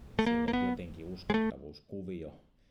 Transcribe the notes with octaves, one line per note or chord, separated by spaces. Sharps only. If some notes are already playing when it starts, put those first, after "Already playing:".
A3
A#3
A#3
B3
G#3
A3